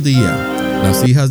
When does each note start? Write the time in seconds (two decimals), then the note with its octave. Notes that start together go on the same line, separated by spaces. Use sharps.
0.16 D#3 G3 C4 F5
0.53 G5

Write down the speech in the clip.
día, las hijas